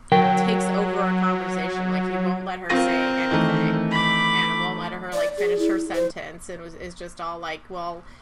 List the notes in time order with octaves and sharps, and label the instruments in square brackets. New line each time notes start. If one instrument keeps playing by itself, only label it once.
[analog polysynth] F#3 [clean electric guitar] A#4 G5
[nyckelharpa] C4 A#4 [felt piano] F4 A#6 D#7
[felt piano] D#3 E3 A3
[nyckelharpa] B5 D6
[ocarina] D5
G#4
E4
C5